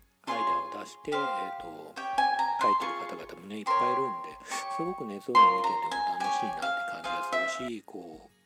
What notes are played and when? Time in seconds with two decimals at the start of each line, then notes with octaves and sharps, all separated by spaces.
0.27 F4 G#4 C#5 C6
1.12 G4 C5 F5
1.96 G4 C#5 G5
2.18 G#5
2.39 A#5
2.61 C6
2.81 F4 G#4 C#6
3.66 G4 A#4 C#5 C6
4.51 G4 C#5 C#6
5.35 F4 A#4 C#5 C6
5.64 A#5
5.91 G#5
6.20 G4 C#5 G#5
6.62 F5
7.04 F4 G#4 C5 F5
7.32 E5